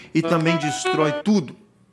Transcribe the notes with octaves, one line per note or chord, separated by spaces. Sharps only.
E3
E4
F#5
F#4
D4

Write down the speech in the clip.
e também destrói tudo.